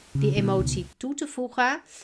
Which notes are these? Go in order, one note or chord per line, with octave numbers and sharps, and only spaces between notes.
C#3
B2 D#3
C#2